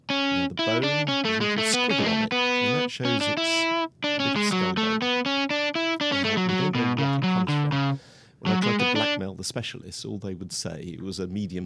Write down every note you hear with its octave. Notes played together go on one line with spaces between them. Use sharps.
C#4
E4
D4
C#4
A3
G#3
A3
B3
C#4
G#3
A3
B3
C#4
D4
E4
D4
C#4
G#3
F#3
A3
B3
C#4
D4
E4
D4
C#4
A3
F#3
F#3
B2
C#3
F#3
D3
C#3
F#3
G#3
B3
D4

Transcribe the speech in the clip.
now the bone there's a little squiggle on it and that shows it's a bit of skull bone now we don't know what it comes from when I tried to blackmail the specialists, all they would say it was a medium